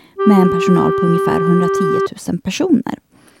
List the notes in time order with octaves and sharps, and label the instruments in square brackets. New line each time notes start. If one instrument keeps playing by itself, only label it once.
[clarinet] G4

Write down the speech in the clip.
med en personal på ungefär 110 000 personer.